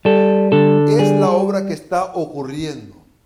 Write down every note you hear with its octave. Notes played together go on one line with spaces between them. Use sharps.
G3 A4
D3 A4
G3 G#4